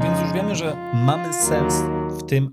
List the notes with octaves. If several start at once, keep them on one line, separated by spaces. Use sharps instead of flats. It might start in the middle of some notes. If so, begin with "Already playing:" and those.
Already playing: F2 C#3 F3 G#3 D#4
F4
D#2 D#3 F#3 A#3